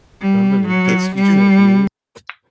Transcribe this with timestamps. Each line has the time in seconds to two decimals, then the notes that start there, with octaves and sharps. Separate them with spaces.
0.21 G3
0.67 F#3
1.15 G3